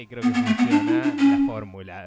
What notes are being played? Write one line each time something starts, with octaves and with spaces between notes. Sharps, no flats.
B3
B3
A3
B3
D4
E4
D4
C#4